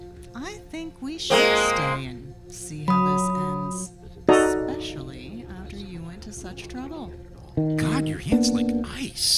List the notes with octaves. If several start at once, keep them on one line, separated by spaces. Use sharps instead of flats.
G#3 A#3 C4
F#3 B5 D#6
D#4 F#4 A4 D5 D#5 A#5
D#3
A#3 B3 D4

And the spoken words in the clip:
I think we should stay and see how this ends, especially after you went to such trouble. God, your hand's like ice.